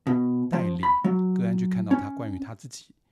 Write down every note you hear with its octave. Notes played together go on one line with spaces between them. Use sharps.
B2
F3
B5
F#3
C#4